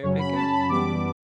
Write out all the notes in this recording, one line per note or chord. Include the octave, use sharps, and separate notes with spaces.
F#2 C#3 F#3 C#4 C#5
B5
A5
B5
F#2 E3 G3 B3 D6